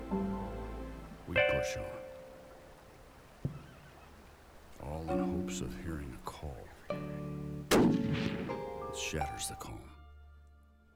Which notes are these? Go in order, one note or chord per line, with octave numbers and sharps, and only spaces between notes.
G2
C5 D5 F#5
F#3 C#4 D4 F4 C#5 F#5
D2 D3 F#3 D5
D#3 A3 C#4 A4
G4 G#4 A#4 C5
G5